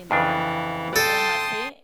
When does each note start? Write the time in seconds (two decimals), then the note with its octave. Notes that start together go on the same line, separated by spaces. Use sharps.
0.11 F2 C#3 E3 D4
0.96 A4 G5 A5 C6 D#6